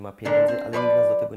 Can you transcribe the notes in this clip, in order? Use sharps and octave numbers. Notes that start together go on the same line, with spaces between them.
A#2 D3 D4 A#4
C4
F3 B4 C#5 D5